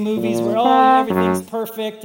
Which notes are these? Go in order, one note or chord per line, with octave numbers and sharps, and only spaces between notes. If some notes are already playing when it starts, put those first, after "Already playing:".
A#2
C4
F#2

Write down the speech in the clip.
movies where, oh, you know, everything's perfect.